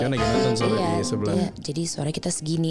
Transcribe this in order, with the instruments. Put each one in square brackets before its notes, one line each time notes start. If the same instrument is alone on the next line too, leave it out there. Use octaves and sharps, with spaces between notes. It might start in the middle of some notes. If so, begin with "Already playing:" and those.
[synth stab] C#2 D#6 [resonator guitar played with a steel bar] G#3 A3 F5
[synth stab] C3 G3 C#4 [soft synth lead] A4
[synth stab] D#3 G#4 D6 [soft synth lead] B3 [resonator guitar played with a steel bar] C4
[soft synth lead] G3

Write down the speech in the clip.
Kion lagi nonton soalnya Iya, di sebelah. dia- jadi suara kita segini.